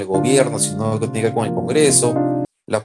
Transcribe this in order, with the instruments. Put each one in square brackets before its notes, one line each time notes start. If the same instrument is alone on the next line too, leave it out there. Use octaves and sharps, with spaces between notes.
[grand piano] D3 D4 F4
G#3
C3
F3 A#3
C3 F4
D#4
D4 F4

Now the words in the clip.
el gobierno, sino que tiene que ver con el Congreso. la